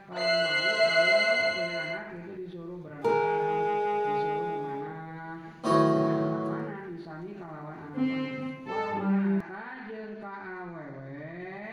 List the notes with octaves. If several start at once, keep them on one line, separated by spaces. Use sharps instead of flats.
C5 E5 F#6 C7
G#3 A#4
A1 A2 D#3 F#3 C#5 D#6
C4
A4
G3